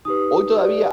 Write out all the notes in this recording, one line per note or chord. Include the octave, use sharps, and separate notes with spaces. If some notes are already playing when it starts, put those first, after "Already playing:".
D#4 G4 B4 D#6
G4 B4 D5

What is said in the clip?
hoy todavía